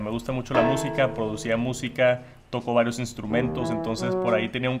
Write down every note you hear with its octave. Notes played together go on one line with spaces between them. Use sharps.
D#3 E4 A4
D#2
E3
F#3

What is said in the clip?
Me gusta mucho la música, producía música, toco varios instrumentos, entonces por ahí tenía un